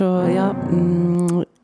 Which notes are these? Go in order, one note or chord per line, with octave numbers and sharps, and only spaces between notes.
C#3 E3 F#3 A3 B3 C4
F#2 D#3 F#3